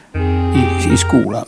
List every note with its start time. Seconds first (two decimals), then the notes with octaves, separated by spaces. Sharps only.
0.15 F2 D#3 C4 G#4
0.54 G4
0.89 A#4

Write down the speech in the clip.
i, i skolan,